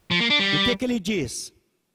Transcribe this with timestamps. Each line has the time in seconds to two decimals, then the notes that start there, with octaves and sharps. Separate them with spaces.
0.11 F3
0.20 A#3
0.30 D4
0.40 G3